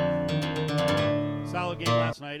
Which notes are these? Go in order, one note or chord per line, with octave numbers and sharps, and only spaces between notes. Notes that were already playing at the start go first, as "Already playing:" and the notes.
Already playing: F2 D3 F3
D#3
F2 F3
D#3
D3
F2 F3
G2 G3
A2 A3
A#2 A#3